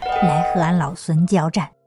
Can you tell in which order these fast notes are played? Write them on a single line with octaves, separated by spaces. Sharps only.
F#5 B4 D#5 G5 A4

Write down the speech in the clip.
来和俺老孙交战，